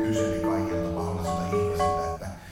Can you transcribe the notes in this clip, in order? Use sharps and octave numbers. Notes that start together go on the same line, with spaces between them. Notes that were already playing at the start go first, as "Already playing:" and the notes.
Already playing: E4 A4 D5
A4 D5
E4
A4 D5
G#4
D5 F#5 C#6
G#4
D5 F#5 C#6